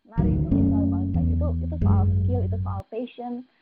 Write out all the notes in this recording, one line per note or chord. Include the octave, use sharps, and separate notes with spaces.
A1 D2 D#3 F#3
F#1 F#2 A3 C#4
E2
G#1 F#2 G#3